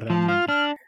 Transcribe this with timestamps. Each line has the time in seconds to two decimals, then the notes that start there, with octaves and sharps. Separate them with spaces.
0.10 F3 A5
0.28 F4 F6
0.48 D4 F6